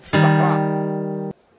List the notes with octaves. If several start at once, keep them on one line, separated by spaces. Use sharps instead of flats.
D#3 G3